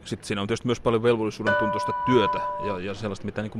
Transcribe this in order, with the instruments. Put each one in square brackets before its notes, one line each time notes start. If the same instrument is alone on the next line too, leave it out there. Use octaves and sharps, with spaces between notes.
[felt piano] D5 F#6 [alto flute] B5